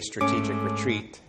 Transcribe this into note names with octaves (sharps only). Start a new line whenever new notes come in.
G#2 A3 C#4 D6